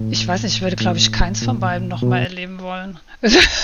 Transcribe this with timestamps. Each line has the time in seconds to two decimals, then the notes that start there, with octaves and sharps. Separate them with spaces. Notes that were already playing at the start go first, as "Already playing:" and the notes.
Already playing: A2
0.81 A2
1.42 A#2
2.02 B2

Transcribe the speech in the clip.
Ich weiß nicht, ich würde, glaube ich, keins von beiden nochmal erleben wollen.